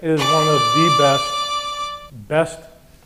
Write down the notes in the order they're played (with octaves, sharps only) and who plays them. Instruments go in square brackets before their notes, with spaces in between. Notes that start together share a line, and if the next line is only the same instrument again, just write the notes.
[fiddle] D5 D6